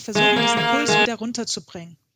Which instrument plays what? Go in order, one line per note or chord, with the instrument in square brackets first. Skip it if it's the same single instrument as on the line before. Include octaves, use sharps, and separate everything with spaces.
[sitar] G#3
A#3
A#3
G#3